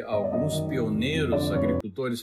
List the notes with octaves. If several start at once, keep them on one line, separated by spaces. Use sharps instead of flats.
G1 D#5
D5
F#2 D#5
D#3
F#3
F1
F2
D3 D5
F1 C#5
B4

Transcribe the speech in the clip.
alguns pioneiros, agricultores